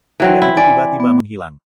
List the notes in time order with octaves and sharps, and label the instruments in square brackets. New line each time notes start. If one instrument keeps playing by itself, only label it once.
[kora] E3 F#3 C4
E4
[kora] D5 [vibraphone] G#5
[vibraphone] B3